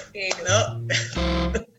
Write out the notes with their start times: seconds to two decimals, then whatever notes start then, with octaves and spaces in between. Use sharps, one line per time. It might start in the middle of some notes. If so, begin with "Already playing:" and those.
0.48 G#2
0.67 A#2
1.16 C2 F3 E4 C5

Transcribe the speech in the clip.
¿no?